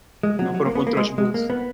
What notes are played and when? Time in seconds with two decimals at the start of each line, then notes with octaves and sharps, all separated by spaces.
0.23 G#3
0.39 F#3
0.54 F#3
0.66 A#3
0.75 B3
0.87 A#3
0.97 G#3
1.18 G#3
1.34 A#3
1.50 B3